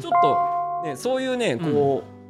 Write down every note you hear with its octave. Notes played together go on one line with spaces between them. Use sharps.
F5 C6